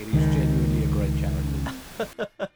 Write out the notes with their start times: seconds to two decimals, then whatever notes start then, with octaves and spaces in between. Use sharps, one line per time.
0.13 C#2 D#3